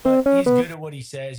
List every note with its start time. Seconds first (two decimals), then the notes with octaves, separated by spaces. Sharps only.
0.05 C4
0.26 C#4
0.46 B3